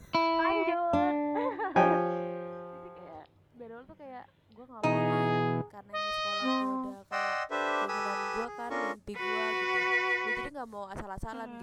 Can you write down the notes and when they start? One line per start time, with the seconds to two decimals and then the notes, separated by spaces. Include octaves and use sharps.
0.15 E4
0.93 D4
1.76 F3 G4 C#5 G5 G#5
4.83 B2 E3 D#4 G#4
5.92 D#5
6.42 C4
7.12 D5 D#5 F#5 G5 C6 E6
7.51 D4 G4 A4 B4 C5 E5
7.88 G4 A4 B4 G#5 D#6 E6
8.47 G#4
8.70 C#4 D4 F4 A4 A#4 C#6
9.16 F#4 B4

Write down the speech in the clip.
Lanjut. jadi kayak dari awal tuh kayak gue nggak mau ah. Karena ini sekolah gue udah kayak keinginan gue kan mimpi gue gitu gue jadi nggak mau asal-asalan Hmm.